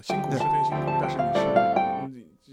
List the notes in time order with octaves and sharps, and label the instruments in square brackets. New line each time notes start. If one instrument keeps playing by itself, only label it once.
[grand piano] D2 D3 F3 C4 G4 [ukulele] G5
[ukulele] A5
[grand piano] D2 D3 F3 C4 G4 [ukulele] G5
[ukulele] A5
G5
F5
[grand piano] A2 G3 C4 A4 [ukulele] D5
[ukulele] F5
G5